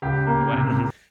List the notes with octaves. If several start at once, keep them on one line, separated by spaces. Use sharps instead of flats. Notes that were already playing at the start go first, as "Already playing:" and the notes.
C#2 G4
A#3
C3